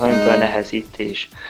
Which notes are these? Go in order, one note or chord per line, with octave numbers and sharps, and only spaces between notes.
G#3 D#4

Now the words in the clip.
amiből nehezítés.